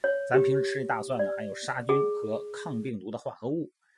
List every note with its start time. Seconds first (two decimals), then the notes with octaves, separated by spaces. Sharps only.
0.04 C#5
0.34 G4
1.19 D5
1.89 G#4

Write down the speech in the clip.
咱平时吃的大蒜呢，含有杀菌和抗病毒的化合物。